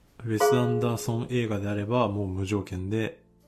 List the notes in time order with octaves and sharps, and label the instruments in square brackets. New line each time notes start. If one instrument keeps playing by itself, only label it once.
[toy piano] G#4 C5 F5 C6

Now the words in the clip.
う、ウェス・アンダーソン映画であればもう無条件で